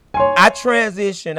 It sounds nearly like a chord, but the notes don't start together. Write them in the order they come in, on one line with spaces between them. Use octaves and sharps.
G#5 C6 C#5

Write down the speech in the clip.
I transition.